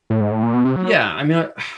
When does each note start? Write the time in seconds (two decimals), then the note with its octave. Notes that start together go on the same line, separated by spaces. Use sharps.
0.10 A2
0.21 G#2
0.32 A2
0.43 A#2
0.54 B2
0.65 C3
0.76 F#3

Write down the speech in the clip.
yeah, I mean, I,